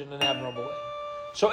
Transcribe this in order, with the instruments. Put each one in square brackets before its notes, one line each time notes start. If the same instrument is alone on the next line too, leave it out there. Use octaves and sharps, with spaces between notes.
[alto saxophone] D4 [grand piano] F7
[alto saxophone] D5